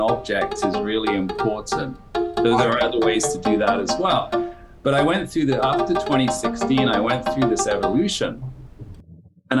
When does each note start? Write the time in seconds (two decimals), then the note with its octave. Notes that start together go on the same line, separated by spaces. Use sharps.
0.08 D#4 G4
0.41 G4
0.52 G#4
0.62 D#4 G4
0.74 G#3 C4
1.07 G4 A#4
1.29 G#4
1.39 G4 A#4
1.72 G4 A#4
2.15 F4 G#4
2.37 F4 G#4
2.59 D#4 G4
2.72 D4
2.81 C4 D#4
3.02 D3 F3
3.24 D3
3.45 G#3 C4
3.67 A#3 D4
3.89 C4 D#4
4.10 C4 D#4
4.33 D4 F4
4.98 D#4 G4
5.52 G#4
5.63 G4 A#4
5.73 F4
5.79 D#4 G4
5.95 D#4 G4
6.07 G#4
6.12 D#4 G4
6.28 C4 D#4
6.45 A#3 D4
6.61 G3 A#3
6.78 G#3 C4
6.93 A#3 D4
7.10 C4 D#4
7.26 C4 D#4
7.42 D4 F4
7.59 G4
7.71 G#4
7.83 D#4 G4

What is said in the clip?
object is really important though there are other ways to do that as well but i went through the after 2016 i went through this evolution and